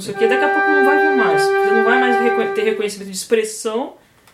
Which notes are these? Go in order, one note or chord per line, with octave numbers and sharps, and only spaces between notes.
G4 G5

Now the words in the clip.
sei o que, daqui a pouco não vai ver mais. Você não vai mais ter reconhecimento de expressão,